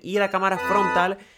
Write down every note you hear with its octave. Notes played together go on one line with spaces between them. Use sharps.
F6
F2 B4 A5 B5 D#6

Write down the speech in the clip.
Y la cámara frontal